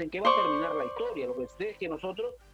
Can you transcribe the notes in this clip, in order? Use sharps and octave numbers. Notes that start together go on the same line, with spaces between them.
C5 D5 C#6